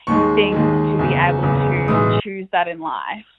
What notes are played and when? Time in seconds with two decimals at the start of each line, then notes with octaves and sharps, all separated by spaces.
0.07 D#2 D#3 G#3 C#6
0.52 D#2 D#3 G#3
0.98 F#1 E2 C#3
1.43 F#1 E2 C#3
1.88 B1 A2 E3 G#3 D#6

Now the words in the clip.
thing to be able to choose that in life.